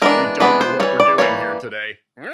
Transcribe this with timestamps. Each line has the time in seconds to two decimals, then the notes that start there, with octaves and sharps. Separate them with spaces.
0.02 E3 G#3 B3 D4 A#4
0.40 E3 G#3 B3 D4 B4
0.61 C5
0.80 E3 G3 A#3 C#5
1.00 D5
1.18 E3 G3 A#3 C#5